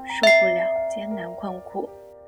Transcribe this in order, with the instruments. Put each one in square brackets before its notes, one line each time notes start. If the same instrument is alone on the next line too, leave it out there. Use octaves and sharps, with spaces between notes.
[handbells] E5 C7